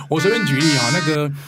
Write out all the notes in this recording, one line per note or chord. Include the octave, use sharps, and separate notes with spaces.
D4
D#4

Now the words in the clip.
我随便举例啊，那个